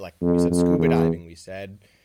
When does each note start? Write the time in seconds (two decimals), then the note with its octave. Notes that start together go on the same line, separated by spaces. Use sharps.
0.22 F2
0.50 F2
0.78 E2